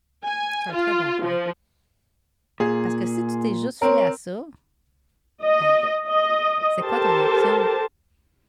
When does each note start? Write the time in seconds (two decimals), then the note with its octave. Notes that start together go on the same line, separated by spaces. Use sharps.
0.24 G#5
0.73 F4
1.22 F3
2.60 A#2 G#4
3.82 C4 A#4 C#5
5.44 D#5
6.06 D#5
6.79 G4 A4 A#4 C5 A5